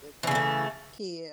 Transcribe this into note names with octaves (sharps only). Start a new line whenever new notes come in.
C#3 E3 A3 B3